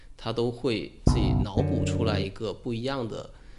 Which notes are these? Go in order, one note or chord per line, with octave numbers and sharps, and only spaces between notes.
F#1 B1
F#2 D3